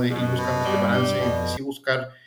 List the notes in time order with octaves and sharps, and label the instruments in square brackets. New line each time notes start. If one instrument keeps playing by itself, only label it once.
[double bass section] F#2 [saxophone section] B2
[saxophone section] B2
[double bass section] G2 [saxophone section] G3
[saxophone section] G3
[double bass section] F2 [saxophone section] B2